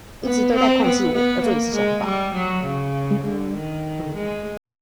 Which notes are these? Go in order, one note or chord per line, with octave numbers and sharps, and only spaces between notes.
B3
C4
B3
B3
A#3
G#3
G3
F#3
C#3
D3
D#3
G#3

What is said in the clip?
一直都在控制我，哎，这也是想法。嗯嗯嗯，